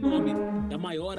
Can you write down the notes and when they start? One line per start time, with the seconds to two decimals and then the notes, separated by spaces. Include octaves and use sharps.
0.02 C#4
0.10 D#4
0.18 G#3